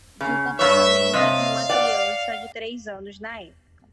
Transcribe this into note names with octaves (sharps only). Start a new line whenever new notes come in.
C#3
G2 C#5 E5
C3 D#5 F5
D5 F#5